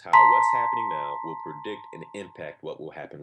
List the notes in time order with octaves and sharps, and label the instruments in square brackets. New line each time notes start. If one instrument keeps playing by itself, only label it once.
[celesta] A5 A#5 C6 B6